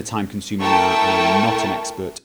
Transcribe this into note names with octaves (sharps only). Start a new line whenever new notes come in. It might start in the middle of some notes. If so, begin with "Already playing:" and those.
A3 E4 A#4 G5 A5 C#6